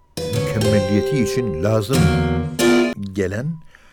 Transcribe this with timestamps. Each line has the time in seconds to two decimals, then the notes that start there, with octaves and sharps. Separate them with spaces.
0.17 B4
0.33 D2 C#4
0.61 G4 C5
1.93 E2 D3 F#3 A#3
2.59 B3 E4 F4 G#4 A#4 D5